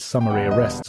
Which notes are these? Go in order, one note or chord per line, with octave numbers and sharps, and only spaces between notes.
G5
E1 D#2 D3 G3 B3 F#5
D#5